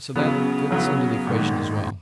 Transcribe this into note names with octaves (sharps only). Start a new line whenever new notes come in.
C#3 F#3 B3
C#3 F#3 B3
A#1 G#2 D#3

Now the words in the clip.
So that fits into the equation as well.